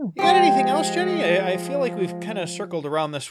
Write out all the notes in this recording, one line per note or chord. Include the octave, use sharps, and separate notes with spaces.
F3 G#3 G4 C5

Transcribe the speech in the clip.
you got anything else jenny i, I feel like we've kind of circled around this